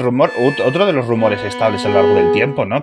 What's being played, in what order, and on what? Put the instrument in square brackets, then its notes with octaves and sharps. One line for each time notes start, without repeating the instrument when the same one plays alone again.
[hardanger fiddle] A#3 A5
B3
[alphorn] G#4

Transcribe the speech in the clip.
rumor, otro de los rumores estables a lo largo del tiempo, ¿no?